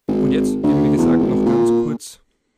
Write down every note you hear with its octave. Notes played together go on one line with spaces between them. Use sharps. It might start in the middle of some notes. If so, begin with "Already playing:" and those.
G#1
D2
E2
G#1
A#2